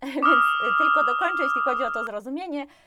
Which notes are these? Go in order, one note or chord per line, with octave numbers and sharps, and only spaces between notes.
D6 D#6 F6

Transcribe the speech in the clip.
więc y, tylko dokończę, jeśli chodzi o to zrozumienie,